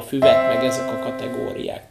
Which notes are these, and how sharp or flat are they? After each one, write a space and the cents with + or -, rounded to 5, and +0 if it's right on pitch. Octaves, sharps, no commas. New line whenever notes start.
C4 +0 E5 +0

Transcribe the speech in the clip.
füvet, meg ezek a kategóriák,